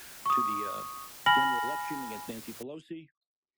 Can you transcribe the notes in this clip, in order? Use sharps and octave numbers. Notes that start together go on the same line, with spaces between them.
C#6 D#6
G#5 B5 F6 A#6 F#7